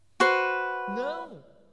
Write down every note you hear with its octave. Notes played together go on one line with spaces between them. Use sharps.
F#4 B4 C5